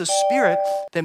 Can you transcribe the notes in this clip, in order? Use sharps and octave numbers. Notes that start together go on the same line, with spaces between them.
D5 G5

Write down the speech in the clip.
a spirit that